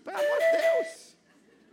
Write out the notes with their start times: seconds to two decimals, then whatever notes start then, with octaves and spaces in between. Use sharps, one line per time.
0.17 D5
0.39 E5
0.61 E5